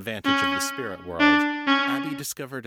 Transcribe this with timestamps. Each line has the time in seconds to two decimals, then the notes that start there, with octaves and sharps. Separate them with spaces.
0.25 C#4
1.20 D4
1.67 C#4